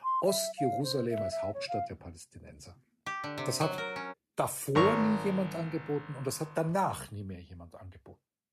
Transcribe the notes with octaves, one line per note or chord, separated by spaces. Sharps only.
C6
E5
F5
C5
E5
E5
C#5
F5
G4
D3
C3
F#3
A#4
C#4
G#1 A#4 A#5 C#6